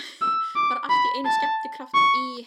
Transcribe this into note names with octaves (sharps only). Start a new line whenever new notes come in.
E6
D6
B5
A5
C#6